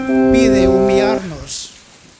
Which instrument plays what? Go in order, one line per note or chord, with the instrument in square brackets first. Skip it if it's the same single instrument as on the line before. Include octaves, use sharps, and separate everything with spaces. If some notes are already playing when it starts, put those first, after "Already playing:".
Already playing: [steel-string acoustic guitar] C4
[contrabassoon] C3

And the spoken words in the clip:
pide humillarnos,